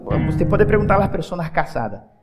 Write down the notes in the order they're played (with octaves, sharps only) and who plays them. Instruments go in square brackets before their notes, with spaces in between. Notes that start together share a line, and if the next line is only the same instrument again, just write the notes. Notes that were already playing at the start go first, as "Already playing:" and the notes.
[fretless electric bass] F#1 B1 D#3